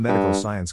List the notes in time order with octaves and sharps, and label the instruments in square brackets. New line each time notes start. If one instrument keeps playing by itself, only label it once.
[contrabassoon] G2